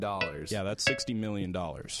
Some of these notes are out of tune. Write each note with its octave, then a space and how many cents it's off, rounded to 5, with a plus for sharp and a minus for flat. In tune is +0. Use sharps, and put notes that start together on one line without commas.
B4 -5 E5 +0
C#5 -5 E5 +0